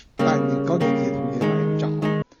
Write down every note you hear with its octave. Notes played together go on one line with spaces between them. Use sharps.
C#3 G3 A#3
C#3 G3 A#3
D#3 G#3 D#4
D#3 G#3 D#4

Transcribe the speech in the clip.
大那高年级的同学来找，